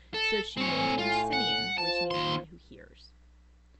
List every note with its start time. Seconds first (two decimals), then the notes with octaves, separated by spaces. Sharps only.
0.14 A4
0.58 A2 C4 C#5 G#5
0.99 F4
1.33 F#5
1.78 F4 C5 A5
2.11 D#2 C6